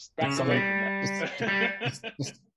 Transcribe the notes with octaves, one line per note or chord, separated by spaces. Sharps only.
C#3
E3
G3
G3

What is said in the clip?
back away from that. Just, just, just,